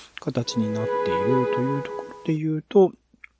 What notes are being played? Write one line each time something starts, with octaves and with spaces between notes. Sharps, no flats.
G#4 B4